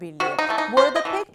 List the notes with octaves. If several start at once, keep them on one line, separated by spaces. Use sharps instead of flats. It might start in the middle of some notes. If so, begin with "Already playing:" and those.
C3 F#4
D#4
E3 A3
D#4
C3 C5
D#5
E3 A3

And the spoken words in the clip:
Birliği. Bu arada pek